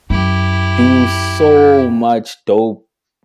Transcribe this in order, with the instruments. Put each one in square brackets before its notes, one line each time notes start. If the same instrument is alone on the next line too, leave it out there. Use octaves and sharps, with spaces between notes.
[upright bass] F#2 [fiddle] E4 G4